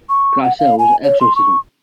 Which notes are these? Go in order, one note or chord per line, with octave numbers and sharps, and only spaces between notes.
C#6
F#5
F5
G#5
C#5
C6
C#6